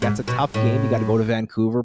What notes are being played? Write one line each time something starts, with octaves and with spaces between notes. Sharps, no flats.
G#2
B2
A2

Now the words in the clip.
That's a tough game. You got to go to Vancouver.